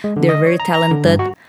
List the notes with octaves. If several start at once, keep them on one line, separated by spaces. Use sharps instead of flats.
G#3
D3
D#5
C#5
A#5
A#5
D3
G2
F#4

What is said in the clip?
They're very talented.